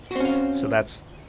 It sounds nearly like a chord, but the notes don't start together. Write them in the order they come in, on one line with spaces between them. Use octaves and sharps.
F#4 C4 C#4 F5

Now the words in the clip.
So that's.